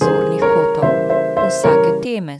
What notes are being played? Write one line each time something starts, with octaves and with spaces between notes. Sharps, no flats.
C#3 E3 G3 A#3 G#4 C5
A#4 C#5
C#3 E3 G3 A#3 C5 E5
C5 E5
C5 E5
C#3 E3 G3 A#3 A#4 C#5